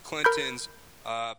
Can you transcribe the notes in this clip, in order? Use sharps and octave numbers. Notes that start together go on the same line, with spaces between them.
A#4 B5 G6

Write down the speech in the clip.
Clintons uh,